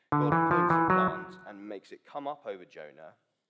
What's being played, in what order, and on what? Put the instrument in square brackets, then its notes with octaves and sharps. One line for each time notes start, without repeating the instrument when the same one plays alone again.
[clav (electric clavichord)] D3
E3
F3
E3
F#3